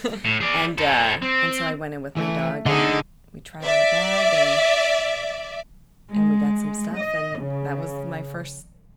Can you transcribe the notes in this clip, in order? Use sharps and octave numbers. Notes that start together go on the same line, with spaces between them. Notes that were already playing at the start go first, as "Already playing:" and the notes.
A2
G#4 D5
A4 C5
C4
E3 A3
D3 D#4 G#4 D#5
D5 E5
G#3
D#5
C#3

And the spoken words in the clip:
and uh, and so I went in with my dog and we tried on a bag and and we got some stuff and that was my first